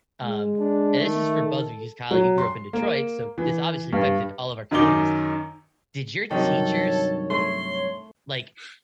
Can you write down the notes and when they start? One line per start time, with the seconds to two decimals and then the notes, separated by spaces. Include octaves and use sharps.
0.23 G#3
0.59 D4
0.99 D#3 A3
1.43 A4
2.11 F#3
2.38 C6
2.73 A#3
3.38 E3
3.93 G2
4.71 F#2 D#3 D#4 D6 G7
6.31 G2 C3 D#3 F#3 A4 C#5
7.30 A3 C6